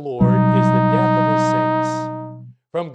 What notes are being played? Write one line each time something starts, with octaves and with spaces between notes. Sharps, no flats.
B2 F#3 G3 D#4